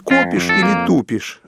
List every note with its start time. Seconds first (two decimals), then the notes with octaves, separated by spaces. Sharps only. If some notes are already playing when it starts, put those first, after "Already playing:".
0.11 F2 F4
0.37 F2
0.49 A4
0.63 A#3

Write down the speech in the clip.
копишь или тупишь,